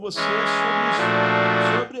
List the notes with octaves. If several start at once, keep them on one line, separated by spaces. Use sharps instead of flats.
E3 G#3 C#4
A#2 F3 A3 D4 F#4